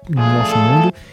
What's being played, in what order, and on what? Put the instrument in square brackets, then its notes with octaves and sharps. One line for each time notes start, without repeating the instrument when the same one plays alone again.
[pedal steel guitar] F3 A3 D4 F4 [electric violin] G#4
[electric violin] A4